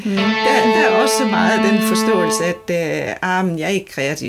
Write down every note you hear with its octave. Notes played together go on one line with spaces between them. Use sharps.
A3 A4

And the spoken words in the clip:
Mm. Der, der er også så meget den forståelse, at øh, ah, jeg er ikke kreativ,